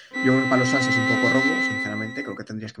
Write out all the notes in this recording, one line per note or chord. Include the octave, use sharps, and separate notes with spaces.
C4 B6